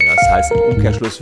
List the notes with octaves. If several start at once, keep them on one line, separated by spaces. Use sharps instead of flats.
C#7
F5
A#4
G#2